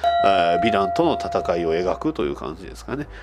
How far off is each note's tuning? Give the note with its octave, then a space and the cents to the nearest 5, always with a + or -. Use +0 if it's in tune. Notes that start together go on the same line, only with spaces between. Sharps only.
F5 -25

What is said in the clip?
ヴィランとの戦いを描くという感じですかね。